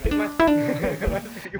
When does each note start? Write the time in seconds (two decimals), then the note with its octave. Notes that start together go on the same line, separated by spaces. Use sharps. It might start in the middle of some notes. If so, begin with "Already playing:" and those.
0.05 E4
0.11 D4
0.39 E4
0.47 D4
0.84 C#4
1.07 A#3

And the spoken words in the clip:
tip mas. mas